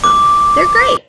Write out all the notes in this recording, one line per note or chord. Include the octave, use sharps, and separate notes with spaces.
D6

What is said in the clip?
them. They're great.